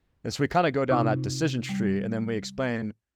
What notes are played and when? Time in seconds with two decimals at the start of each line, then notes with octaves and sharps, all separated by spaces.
0.90 C3 C4 D#4 F4 C#6 D6
1.69 G3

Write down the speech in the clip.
And so we kind of go down that decision tree and then we explain